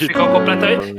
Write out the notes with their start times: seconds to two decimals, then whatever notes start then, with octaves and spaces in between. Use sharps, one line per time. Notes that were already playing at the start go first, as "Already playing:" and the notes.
0.14 B2 F#3 B3 C#4 E4